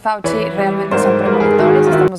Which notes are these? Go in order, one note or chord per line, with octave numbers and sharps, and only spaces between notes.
E3 B4 C#5
G3
G#2 A#4 C5
G#2 A#4
B4
G#4 A#4
D#3 F#4 G#4
F4
D#3 E4 F#4